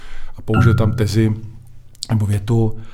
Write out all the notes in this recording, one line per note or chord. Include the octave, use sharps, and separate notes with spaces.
F#2 B2 F3 E6 F6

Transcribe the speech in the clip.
a použil tam tezi nebo větu,